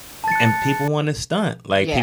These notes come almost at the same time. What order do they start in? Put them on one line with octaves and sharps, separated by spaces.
A5 A6 C#7 F#6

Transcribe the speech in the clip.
and people want to stunt like Yeah.